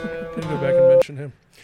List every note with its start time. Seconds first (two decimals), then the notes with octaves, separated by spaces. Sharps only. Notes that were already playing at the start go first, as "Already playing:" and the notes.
Already playing: E3
0.42 F3